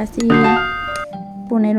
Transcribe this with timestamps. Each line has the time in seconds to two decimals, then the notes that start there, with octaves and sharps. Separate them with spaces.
0.30 D3 F#3 D#6 G6 C7
0.44 F#4 A5
0.56 F6